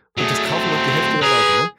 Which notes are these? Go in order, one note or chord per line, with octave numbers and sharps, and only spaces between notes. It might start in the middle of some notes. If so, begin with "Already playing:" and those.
F#3 A3 G#4
C4
G#4 B4 A#5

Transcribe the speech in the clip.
Und das kaufen noch die Hälfte der Leute, ne?